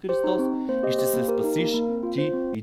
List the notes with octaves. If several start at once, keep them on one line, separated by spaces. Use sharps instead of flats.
G4 C5
D#4
C4
C4
A#3 C5
G4 D#5
G4 C5
A#3
G4 A#4
D#4
A#3 A#4
A#3
C4
F4
F4 C5
C4